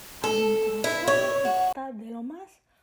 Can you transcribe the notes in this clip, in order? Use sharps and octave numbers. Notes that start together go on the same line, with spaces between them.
A4
E4
C#5
F#4